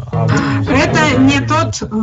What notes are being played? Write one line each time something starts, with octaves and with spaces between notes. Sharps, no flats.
D#3
G2 G#3 C#4
G1 E2
B2 E3 F#3 A#3
G#2 D3 F3